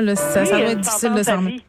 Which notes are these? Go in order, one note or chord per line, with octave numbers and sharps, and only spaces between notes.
D3 E3 B4 D5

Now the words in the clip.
Là. Ça, ça va être difficile de s'en